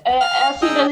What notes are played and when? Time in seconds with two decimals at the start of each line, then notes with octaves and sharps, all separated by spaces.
0.21 F5
0.62 D#4 G#4 G5 E6